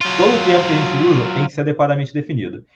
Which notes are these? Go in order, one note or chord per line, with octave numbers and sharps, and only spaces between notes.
F#3 F4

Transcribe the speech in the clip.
Todo termo que a gente usa tem que ser adequadamente definido.